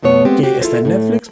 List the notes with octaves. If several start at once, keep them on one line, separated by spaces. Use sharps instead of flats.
F2 B2 A3 B3 C#5
G#3 B3 C4 G4
F#4 G4
E4 F4 A4 C5
A2 A3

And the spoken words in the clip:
que está en Netflix.